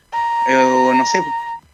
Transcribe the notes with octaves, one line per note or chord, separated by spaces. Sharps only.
A#5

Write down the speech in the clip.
eh, no sé,